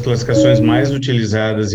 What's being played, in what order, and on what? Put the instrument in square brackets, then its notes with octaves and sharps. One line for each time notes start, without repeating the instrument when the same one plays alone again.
[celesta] D#4 C#5